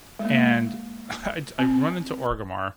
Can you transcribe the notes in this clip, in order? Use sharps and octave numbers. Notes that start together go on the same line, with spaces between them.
G#3
A#3
C4